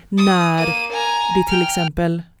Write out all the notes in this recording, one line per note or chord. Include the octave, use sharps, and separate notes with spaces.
D#6
A#3 D#7
G#5 A#5
G5 F6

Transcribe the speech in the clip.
när det till exempel